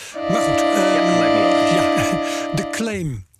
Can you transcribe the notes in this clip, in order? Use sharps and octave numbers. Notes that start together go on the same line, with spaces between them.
D4 E4 D5 D#5 F5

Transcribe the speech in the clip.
Maar goed. Um, ja, lijkt me logisch. Ja, de claim.